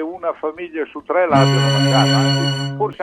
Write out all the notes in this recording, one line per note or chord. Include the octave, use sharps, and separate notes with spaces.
C#3 F#6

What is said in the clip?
una famiglia su tre l'abbiano mangiata, anzi forse